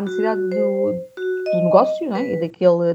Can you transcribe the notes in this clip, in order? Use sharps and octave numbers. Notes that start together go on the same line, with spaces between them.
F#4
C5
F#4
D#5
B4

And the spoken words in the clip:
necessidade do, do negócio é? e daquele,